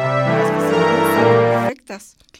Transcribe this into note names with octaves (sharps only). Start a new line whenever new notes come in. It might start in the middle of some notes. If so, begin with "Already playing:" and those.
Already playing: C3 G3 E5
G2 E3 A3
A#4 A#5
A#2 G3 A#3